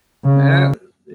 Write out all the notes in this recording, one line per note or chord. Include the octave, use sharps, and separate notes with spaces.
C#3